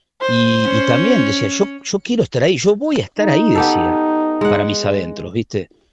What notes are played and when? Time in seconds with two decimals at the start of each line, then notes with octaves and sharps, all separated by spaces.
0.21 C5
0.63 C#4
3.19 D#4
3.55 B3 G4 A4
4.41 G#3 F#5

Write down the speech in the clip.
Y, y también decía, yo, yo quiero estar ahí, yo voy a estar ahí, decía, para mis adentros, ¿viste?